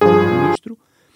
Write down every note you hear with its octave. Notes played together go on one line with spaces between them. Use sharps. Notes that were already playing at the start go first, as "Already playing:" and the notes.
G2 F3 G#4